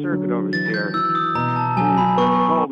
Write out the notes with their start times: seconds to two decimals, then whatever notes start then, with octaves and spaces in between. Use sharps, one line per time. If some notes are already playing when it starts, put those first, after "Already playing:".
Already playing: D3
0.12 F#3
0.53 E3 A6
0.74 G6
0.94 E3 E6
1.15 D#6
1.35 B2 A#5
1.56 A5
1.77 F#3 G#5
1.98 B5
2.18 B3 C#6